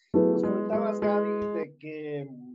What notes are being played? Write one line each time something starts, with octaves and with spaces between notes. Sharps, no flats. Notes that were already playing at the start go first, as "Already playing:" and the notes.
F#3 A3 B3 E4 G#4 B4
G#3
G#3
G#3